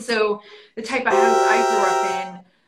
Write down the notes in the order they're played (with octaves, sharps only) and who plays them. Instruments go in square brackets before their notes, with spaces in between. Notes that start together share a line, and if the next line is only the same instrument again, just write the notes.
[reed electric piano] F#4 G4 C5 [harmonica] A#4 E5 G5